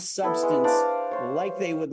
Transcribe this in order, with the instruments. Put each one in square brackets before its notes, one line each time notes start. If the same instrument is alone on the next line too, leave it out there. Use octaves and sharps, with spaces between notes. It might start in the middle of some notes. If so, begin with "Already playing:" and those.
[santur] B3 E4 A4
G#3
D4 C5 F5 D6
C5 C#5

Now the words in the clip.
substance like they would